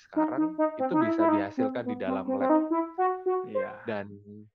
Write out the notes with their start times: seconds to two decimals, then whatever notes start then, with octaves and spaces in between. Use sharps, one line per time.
0.16 D#4
0.37 D#4
0.58 D#4
0.79 C4
0.93 D#4
1.01 E4
1.19 E4
1.29 D#4
1.57 C4
1.85 B3
2.07 C4
2.27 C4
2.40 C4
2.49 D#4
2.70 E4
2.98 F#4
3.26 F#4
3.55 C5